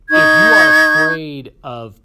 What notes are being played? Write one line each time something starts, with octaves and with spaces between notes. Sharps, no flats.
D#4 C#6 G6 G#6